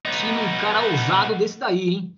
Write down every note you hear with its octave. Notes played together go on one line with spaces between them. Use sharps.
B3 D#4